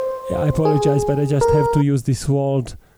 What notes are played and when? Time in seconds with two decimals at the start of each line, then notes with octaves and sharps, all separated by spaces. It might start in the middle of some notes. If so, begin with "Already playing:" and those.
Already playing: C5
0.65 G#4
1.41 A#4